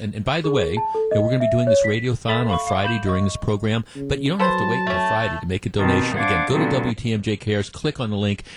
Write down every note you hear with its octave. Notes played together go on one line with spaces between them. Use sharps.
G#4
A5
A4
D#5
E5
C#5
B6
A4 E5 B5 A6 B6 F7
F5 B5 C#6
F5 D6
B5 G6 E7 F#7
D#5 C#6
C#3
F#3 A4 B4 C5 A5
A3 C#4
B2 D#3 C4 G4 A5
D4 C5 F5 F#5 D6 G#6
G2 A#2 D3 F#3 B3 C4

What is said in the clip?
And, and by the way, you know, we're going to be doing this Radiothon on Friday during this program, but you don't have to wait until Friday Friday to make a donation. Again, go to WTMJ Cares, click on the link.